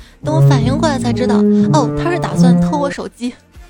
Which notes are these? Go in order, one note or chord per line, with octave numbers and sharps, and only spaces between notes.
C#3
A#1
G#3
D3
F3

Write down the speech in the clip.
等我反应过来才知道，哦，他是打算偷我手机，